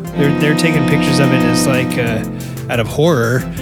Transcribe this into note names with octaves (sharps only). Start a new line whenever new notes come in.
F3 B3 D#4